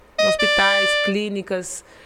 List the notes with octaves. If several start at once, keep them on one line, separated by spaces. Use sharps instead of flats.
D#5
D5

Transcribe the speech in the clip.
Hospitais, clínicas,